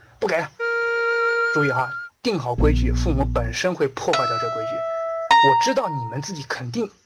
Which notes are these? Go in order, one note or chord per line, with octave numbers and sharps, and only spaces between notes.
A#4 F6
A#1 B3
E5
A#5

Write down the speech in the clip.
不给。注意哈，定好规矩，父母本身会破坏掉这规矩。我知道你们自己肯定，